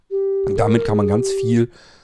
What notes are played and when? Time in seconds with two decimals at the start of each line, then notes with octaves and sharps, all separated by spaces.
0.11 G4
0.57 A#4
0.89 G#4
1.19 G4